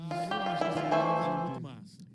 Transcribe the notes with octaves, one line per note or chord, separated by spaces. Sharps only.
F4
G4
F4
E4
F4
E3 A3 E4 C5